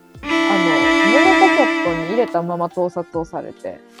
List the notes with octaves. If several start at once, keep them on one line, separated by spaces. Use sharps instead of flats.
D4 E4